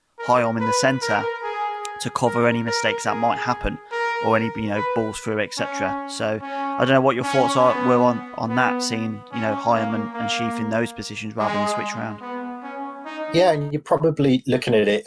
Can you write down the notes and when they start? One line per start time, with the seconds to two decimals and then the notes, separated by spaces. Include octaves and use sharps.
0.18 A#4
0.60 B4
1.02 A#4
1.43 G#4
2.26 A#4
2.67 A#4
3.09 G#4
3.91 A#4
4.75 B4
5.57 C#4
6.41 C#4
7.24 C#4
7.65 B3
8.48 B3
9.32 C#4
9.73 A#3
10.14 A#3
11.39 G#3
12.21 B3
12.63 C#4
13.05 D#4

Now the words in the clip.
Hyam in the centre to cover any mistakes that might happen or any you know balls through etc. So I don't know what your thoughts are were on on that, seeing you know Hyam and, and Sheaf in those positions rather than switch around. Yeah, and you're probably looking at it.